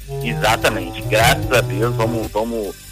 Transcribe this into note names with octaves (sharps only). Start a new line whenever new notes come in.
C#3
D#3
A2
A2
A2
B2
D#3
G#2
A2
B2
A2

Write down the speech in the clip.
Exatamente. Graças a Deus, vamos, vamos